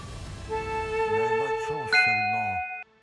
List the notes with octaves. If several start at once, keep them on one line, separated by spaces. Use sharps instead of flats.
A4 A5
F#5 F#6 C7 D#7